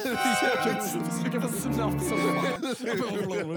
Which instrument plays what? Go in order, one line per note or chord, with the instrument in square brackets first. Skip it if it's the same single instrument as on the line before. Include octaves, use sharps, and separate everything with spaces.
[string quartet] C5 D#5 F#5 G5 E6
D#3 F3 A#3
D2 C#3 F#3 D4
D3 F3 C4 D5 C#6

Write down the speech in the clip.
Jävligt försöka vara snabb som fan.